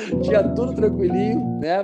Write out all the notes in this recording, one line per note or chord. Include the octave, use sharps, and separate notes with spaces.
E2 C#3 F#3 B4
C5
C#5
E5
E2 C#3 F#3
E2 B2 F#3
E2 B2 F#3 F#5
A#2 F3